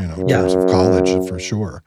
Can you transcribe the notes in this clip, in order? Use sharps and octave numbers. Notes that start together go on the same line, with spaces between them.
F#2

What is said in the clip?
you know, in terms of college for sure.